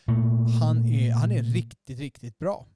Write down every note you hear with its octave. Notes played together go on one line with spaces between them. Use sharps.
A#2 A3